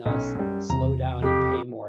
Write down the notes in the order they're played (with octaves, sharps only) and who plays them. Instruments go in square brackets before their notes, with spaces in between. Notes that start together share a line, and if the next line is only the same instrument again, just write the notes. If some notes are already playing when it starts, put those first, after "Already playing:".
[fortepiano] B1 C#4
F#2 G3
[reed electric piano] E2 C3 [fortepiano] A#5
[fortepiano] F2 [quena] G4